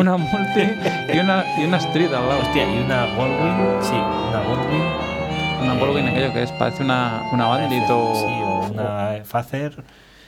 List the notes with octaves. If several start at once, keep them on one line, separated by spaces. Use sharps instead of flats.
C3 G5
C3
G5
F3
C3 G5
C3
G5
C3
C#3 G#5
C#3
G5
E3
E3 D5
D2
D5
A3
G3 C#5
G3
D5
A2
B3 A4
A2
B4
G3
A3 C5
D#2
A#4
F3
D#2 B4
D#2
C5
D#2
F#2 C#5
D#3
D5
A#3
F#2 D#5
D#3
E5
D#3
F#3 F5
F#3
F#3
A#2
A3
A3
F3 G5
D4
G#5
G#2
A3
F3
A3